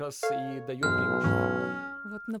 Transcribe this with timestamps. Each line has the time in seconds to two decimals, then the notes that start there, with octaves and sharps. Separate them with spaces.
0.23 A4 C#5 F5
0.83 B1 E2 G2 G#3 F6
1.24 E2 G#2 E3 C#4